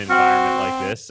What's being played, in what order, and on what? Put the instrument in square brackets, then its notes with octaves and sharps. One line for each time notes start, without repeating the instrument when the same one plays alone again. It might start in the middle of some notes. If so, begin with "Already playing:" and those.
[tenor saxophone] C4 [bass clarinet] F#4 [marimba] F#5 F6